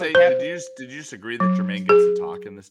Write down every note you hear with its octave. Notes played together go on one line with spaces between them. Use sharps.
C5
F#3
G#4